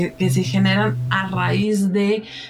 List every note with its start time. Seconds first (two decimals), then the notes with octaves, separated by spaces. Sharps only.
0.22 C3
0.45 B2
1.34 B2